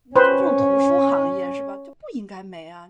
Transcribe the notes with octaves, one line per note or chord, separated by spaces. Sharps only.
C#4 B4 C5